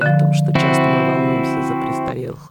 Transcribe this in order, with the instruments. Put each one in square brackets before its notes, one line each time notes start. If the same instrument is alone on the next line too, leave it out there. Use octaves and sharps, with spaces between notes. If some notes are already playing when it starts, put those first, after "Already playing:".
[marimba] D3 F3
[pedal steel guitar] C4 E4 F#4